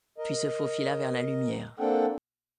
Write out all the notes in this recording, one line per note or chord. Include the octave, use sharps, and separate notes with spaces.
A#4 D#5
A#3 C4 D4 A4 F#5 G5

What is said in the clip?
puis se faufila vers la lumière.